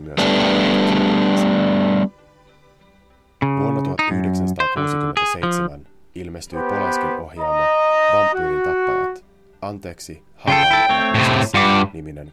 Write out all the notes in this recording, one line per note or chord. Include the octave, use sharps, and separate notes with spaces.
G3 A3 B3 D4
C#3
D#4
F#2
C5
D3
G#4
F3
B3 G4 B4 C5
D#5 A#5
F#4
C#3 F4 A4 G5
E4 A4
A3 C4 C#5
A2 C3
G2 F4 F#5 D6